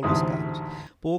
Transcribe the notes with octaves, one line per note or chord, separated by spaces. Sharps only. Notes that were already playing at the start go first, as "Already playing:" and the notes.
A1 D2 G#2 C3 G#3 D#6